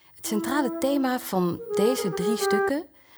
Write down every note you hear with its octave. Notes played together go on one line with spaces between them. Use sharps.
E4
A#4
G#4
A#4
G#4
G4
G#4
G4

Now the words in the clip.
Het centrale thema van deze drie stukken